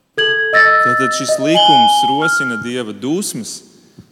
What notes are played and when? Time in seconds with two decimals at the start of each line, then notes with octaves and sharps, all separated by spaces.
0.18 A4 G#6 F#7
0.53 D#5 E6 A6 A#6
1.29 D#5
1.55 G#5 F#7 G7
2.22 F6